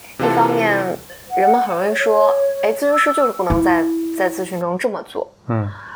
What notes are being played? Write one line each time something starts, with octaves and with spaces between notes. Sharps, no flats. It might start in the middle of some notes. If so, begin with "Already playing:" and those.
C3 E3 F4 A4
F#5
C#5
C#5
E6
E4